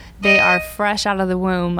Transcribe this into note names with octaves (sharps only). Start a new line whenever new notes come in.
D#5